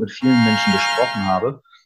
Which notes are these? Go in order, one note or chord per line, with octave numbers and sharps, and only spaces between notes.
F5 G#5 A#5 C#6 F6 G6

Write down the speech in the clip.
mit vielen Menschen gesprochen habe,